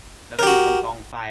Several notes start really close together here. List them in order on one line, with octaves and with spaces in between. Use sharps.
A#4 G4 F#4